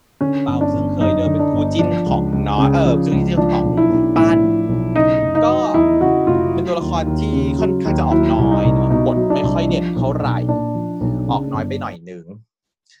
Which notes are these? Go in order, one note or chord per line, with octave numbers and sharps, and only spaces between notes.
D3 C#4
G1
D4
G1
F#2 D#4
D3
D4
G1
F3 D4
C#2
C#2
C#3
F3
C#2
F3 D4
B1
E4
B1
A2 E4
F3
B1
C#3 D#4
F1
D#4
F#3
E2 E4
C#3 F#4
F1 F4
F#3
D#2
D#2
C#3
F#3
D#2
F#3 E4
C2
D#4
C2
B2 D#4
F#3
D4
C2
F3
B1
B1
A#2 D4
F3
B1
C#3
G1